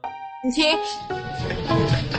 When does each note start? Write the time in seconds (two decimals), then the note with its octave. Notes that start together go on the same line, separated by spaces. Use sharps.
0.04 G5 A#5
0.73 G#4
1.10 F#4 F#6
1.68 C#2 E4 E5 G#5 C6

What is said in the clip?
你听，